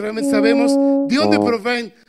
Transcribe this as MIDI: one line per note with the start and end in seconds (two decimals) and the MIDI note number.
0.19 1.08 61
1.20 1.47 44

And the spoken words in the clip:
realmente sabemos de dónde provienen